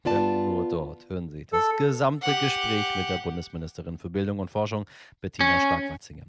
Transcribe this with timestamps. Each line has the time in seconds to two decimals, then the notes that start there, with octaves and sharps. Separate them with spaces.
0.05 B3 F4 D5 A5
1.53 A4
2.22 G4 F#5
5.41 C#4